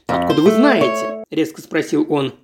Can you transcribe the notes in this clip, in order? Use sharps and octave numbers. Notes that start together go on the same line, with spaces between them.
F2
C5
A3
C#5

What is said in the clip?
«Откуда вы знаете?»– резко спросил он.